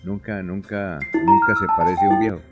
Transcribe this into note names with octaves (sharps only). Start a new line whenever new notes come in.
C7
E4
A#5
F6
E6
A5
A5
G5
E4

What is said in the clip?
Nunca, nunca, nunca se parece a un viejo.